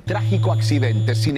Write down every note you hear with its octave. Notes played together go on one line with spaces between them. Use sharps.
A2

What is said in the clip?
trágico accidente. Sin